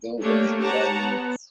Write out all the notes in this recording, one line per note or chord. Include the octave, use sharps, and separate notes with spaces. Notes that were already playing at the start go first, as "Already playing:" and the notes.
A3 A#3 D4 G4 C#5
G4 C#5 F#5 A5 A#5
B3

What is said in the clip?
building, then